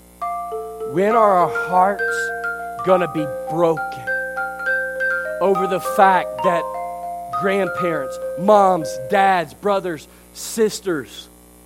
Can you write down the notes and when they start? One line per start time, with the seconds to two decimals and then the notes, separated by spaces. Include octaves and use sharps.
0.22 F5 D6
0.52 A4
0.80 A4
1.10 F5 D#6
1.40 A#4
1.55 F6
1.70 F5
1.99 A#4 G6
2.08 F6
2.17 G6
2.29 F5
2.44 F6
2.59 F5
2.79 D6
2.89 G5 D#6
3.18 C5
3.47 G5
3.77 G5 F6
4.07 C5 G6
4.36 G5 F6
4.59 F6
4.66 C5 G6
4.96 C5 G6
5.10 F6
5.25 D#5
5.55 G5 D#6
5.85 C5 D6
6.14 D#5
6.39 A#5
6.44 C5 C6
6.74 F5
7.03 F5
7.32 F5 D#6
7.62 C5 F6
7.77 D#6
7.93 C5
8.22 C5
8.52 D#5
8.81 C5
9.11 C5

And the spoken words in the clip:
When are our hearts going to be broken over the fact that grandparents, moms, dads, brothers, sisters,